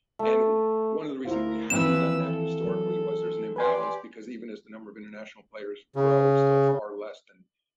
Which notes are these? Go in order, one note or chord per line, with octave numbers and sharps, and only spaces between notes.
A3
D2 E4 A#4 C5 F5
D#2 E3 F3 C4 B4 E6 E7
A4
F#3
G4 B4 D5 G#5 C6
C#3